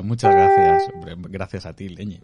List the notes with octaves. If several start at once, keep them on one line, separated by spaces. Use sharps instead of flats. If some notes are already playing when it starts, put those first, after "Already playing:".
G4